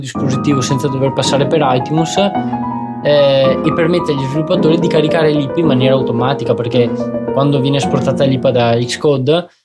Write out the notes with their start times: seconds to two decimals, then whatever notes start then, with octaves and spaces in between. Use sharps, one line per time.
0.15 G#2 D#3 F#3 A#3 D6
0.33 D#6
0.51 D#6
0.69 B5
0.88 B5
1.06 A#5
1.24 D3 F3 G#3 B3 A#5
1.44 D#5
1.62 F5
1.80 G#5
1.97 F#5
2.16 F#5
2.35 B2 A#3 F#5
2.52 G#5
2.63 B5
2.71 A#5
3.17 D#6
3.44 F2 F3 G#3 B3 D6
3.64 D#6
3.71 D6
3.99 B5
4.17 A#5
4.35 D#5
4.53 D3 F3 G#3 B3 D5
4.82 A#4
4.95 D5
5.09 D5
5.22 D5
5.36 D5
5.49 B4
5.63 B2 G#3 B3 A#4
5.81 G#4
6.00 A#4
6.19 A#4
6.45 A#4
6.73 B2 A#3 A#4
6.87 B4
7.00 D5
7.14 D5
7.28 A#4
7.55 A#4
7.82 F#2 F3 A#3 F#5